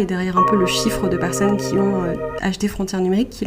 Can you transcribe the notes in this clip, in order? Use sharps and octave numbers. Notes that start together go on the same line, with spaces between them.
C3 A#4 D#5 C#6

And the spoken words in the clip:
et derrière un peu le chiffre de personnes qui ont euh, acheté Frontières numériques, qui